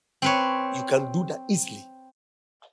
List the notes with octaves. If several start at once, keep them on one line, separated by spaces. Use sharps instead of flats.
C4 B4 C#5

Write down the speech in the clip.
You can do that easily.